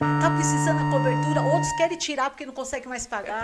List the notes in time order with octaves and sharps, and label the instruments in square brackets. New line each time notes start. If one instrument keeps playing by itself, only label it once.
[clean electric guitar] D3 [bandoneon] A#5